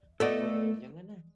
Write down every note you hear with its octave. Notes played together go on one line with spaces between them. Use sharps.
A3 B3 A4 D5 D#5